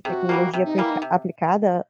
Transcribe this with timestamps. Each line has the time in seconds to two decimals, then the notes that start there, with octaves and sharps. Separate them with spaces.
0.05 C3 G#4
0.10 F#4
0.29 E3 G3 A#3
0.53 C3
0.65 D#4
0.78 E3 G3 A#3 E4
0.90 D#4
1.02 C3